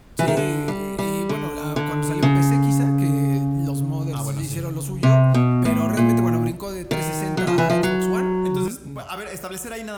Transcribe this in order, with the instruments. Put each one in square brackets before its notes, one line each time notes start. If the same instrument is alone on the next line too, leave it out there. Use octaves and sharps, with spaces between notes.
[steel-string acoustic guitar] E3
D#3
D3
G3
G3
D3
D3
C#3
C3
B2
A2
A#2
D#3
F#3
F3
E3
F3
F#3